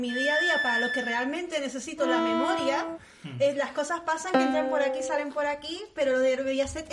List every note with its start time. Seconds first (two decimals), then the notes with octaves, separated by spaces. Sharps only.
0.13 A6
2.01 E4
4.34 C4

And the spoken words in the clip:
mi día a día para lo que realmente necesito la memoria, eh, las cosas pasan que entran por aquí, salen por aquí, pero lo de Mediaset